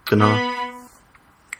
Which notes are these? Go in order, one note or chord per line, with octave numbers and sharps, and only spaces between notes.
B3 B5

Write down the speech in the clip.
genau.